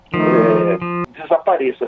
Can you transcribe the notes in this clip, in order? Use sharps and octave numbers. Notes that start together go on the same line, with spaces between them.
D#3 F3 A3 D#4
F3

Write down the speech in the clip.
é, desapareça.